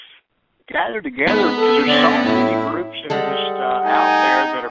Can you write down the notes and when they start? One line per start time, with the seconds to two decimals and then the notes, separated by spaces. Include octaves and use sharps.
1.27 G#2 B3
1.58 A4
1.87 D3 C4 C#4 D5
2.25 A2 E4
3.10 G3 G#3 A4 F#5
3.85 A3 D#4 G5 G#5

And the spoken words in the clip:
gather together because there's so many groups that are just uh, out there that are